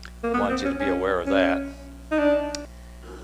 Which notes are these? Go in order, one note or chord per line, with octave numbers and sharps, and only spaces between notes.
A#3
B3
C4
C#4
C#4
C#4
D#4
D4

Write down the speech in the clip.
wanted you to be aware of that.